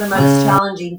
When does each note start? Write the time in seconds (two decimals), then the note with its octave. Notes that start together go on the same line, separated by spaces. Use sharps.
0.14 C#3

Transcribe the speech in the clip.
the most challenging